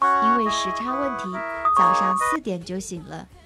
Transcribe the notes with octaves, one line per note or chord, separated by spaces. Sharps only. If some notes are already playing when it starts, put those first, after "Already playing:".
C#4 F#4 C#5 F#5 C#6
E4 G#4 D#5
E4 B4 F#5 D#6
E4 A#4 E5
D#6
A#3 D#4 G#4 C#5 C#6
B4 D#5